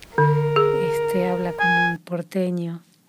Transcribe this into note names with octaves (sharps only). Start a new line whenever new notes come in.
D3 A#4
G#4
G#5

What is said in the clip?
este, habla como un porteño.